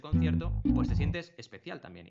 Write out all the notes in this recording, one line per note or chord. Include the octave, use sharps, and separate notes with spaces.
F2 E3 B3
G#1
A#1 B3 C4 D4
G#1 F2